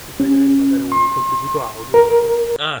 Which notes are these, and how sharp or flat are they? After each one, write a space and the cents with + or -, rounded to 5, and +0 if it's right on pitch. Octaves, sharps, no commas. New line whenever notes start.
C#4 -10
C6 +35
A#4 +10